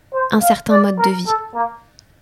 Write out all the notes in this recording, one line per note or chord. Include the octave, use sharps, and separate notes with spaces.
C5
F5
D5
A#4
A4
A#3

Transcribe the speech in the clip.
un certain mode de vie.